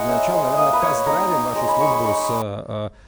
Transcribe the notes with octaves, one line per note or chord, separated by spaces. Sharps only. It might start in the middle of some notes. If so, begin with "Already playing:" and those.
Already playing: G#3 E4 F#5 A#5
C#4 E5
G#3
A#3 D#5
B4
A#3 C#5
D#4 A#5
D#4
G#3 A#5
B5
G#3 C#6
B5
D#4 C#6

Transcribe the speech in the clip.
для начала, наверное, поздравим вашу службу с э,